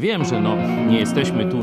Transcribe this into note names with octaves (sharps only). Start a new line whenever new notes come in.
F3 F#4
F4
F3
D#4
A#2 F4
F#4
A#2 D#4
D#4
F2
F#3
F#3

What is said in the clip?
Wiem, że no, nie jesteśmy tu